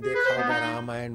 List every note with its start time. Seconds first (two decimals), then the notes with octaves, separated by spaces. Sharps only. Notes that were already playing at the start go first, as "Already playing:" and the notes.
0.02 G#4
0.14 B4
0.25 C5
0.37 B3
0.48 D#4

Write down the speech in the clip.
देखा होगा रामायण